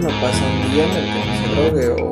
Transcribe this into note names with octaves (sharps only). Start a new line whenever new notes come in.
G#2
G#2